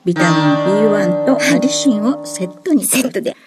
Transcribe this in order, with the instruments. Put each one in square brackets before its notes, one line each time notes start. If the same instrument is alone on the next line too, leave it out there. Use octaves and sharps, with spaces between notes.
[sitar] D#3 D4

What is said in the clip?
ビタミン B1 とアリシンをセットにセットで。